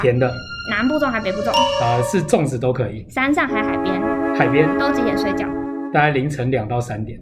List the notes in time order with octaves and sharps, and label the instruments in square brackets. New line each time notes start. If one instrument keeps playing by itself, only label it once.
[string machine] F6
C#5 D5
[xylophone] A#5 B5
[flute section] C#4 E4 G#4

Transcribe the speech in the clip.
甜的。南部种还是北部种？呃，是粽子都可以。山上还海边？海边。都几点睡觉？大概凌晨两到三点。